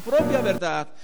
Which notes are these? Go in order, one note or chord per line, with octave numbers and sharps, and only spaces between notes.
B2 F#3 A#3 D4